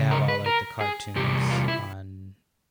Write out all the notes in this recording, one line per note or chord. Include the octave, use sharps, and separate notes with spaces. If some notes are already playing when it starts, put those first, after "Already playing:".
Already playing: C#3
A#4
B4
A#4
G#4
E2 C3 G3 G4
F4
E4